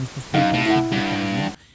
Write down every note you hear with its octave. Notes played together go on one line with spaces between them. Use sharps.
F#2 D#4 F5
A2
E4 F#5
G2